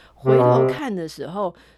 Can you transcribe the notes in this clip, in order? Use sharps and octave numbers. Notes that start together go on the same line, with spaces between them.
C3
B2
C3